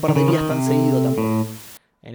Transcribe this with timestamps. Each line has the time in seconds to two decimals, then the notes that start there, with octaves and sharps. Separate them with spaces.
0.08 D#3
0.16 C#3 A#4
0.28 F3
0.33 D#3
0.50 C3
0.67 A4
1.18 A2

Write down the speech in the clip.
perderías tan seguido tampoco. En